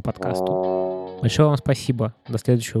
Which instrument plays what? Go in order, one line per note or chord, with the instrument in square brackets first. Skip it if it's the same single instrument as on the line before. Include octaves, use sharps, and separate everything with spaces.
[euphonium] F#2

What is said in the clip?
подкасту. Большое вам спасибо. До следующего